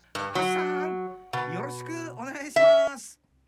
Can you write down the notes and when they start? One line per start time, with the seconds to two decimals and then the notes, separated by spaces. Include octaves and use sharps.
0.15 G2
0.35 F#3
1.33 B2
2.56 E5